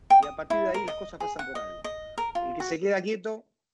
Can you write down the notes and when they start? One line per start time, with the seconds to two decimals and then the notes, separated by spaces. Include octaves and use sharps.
0.10 G5
0.23 D#6
0.50 E4
0.74 A#4
0.88 D#5
1.20 G#4
1.39 F#5
1.55 D#5
1.84 D#5
2.18 A#4
2.35 F4
2.60 F#4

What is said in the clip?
Y a partir de ahí las cosas pasan por algo. El que se queda quieto,